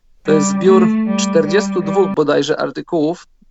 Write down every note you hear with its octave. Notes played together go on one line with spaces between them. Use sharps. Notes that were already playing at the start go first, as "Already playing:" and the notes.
G3
A3
G3
G3
G3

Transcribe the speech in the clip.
to jest zbiór 42 bodajże artykułów